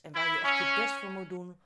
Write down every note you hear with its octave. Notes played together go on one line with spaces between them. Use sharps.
E4
C#4